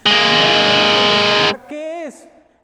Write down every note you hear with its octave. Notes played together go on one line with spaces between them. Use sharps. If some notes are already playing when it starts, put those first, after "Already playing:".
G#3 A#3